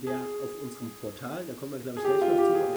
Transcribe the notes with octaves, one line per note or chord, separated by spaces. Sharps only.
G#4
G#4
G4
F4
G4
G#4